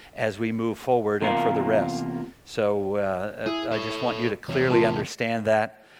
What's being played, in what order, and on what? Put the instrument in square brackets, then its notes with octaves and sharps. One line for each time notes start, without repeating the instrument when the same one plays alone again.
[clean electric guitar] E2 C3 A#3 F4 A#4
[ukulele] E4 [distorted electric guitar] G#4
[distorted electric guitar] A4 C#5
[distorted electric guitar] E2 C3 [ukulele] C#5
[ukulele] F4 A#4 A5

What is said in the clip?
as we move forward and for the rest. So uh, I just want you to clearly understand that